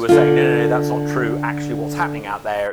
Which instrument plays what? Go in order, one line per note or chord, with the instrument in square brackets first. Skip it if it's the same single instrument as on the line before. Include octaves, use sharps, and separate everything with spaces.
[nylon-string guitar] D3 F4